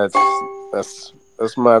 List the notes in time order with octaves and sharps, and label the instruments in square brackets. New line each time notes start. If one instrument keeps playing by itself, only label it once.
[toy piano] G4 G5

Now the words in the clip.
that's that's that's my